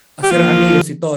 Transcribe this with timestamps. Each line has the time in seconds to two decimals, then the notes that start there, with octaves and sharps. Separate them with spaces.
0.23 G4
0.31 F3 A#3 F4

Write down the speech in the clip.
Hacer amigos y todo.